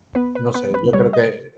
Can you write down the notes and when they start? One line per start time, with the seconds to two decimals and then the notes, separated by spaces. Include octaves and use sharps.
0.15 B3 B4
0.35 B4
0.54 B3 B4
0.74 B4
0.93 G3 C#5
1.13 D#5